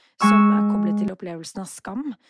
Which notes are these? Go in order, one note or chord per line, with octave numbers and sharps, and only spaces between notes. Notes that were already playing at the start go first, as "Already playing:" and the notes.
G#3 G#5 C#6 E6